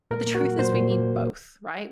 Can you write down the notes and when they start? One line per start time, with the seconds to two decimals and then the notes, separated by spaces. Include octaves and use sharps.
0.11 A#2 A#4
0.27 A#3
0.35 F#4
0.43 F#3
0.59 A#2 C5
0.74 A#2
0.91 A#3